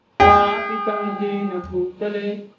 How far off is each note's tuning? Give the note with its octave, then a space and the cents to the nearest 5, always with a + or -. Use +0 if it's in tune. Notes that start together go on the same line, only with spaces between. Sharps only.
G#4 -30 G5 +0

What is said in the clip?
स्थापितं येन भूतले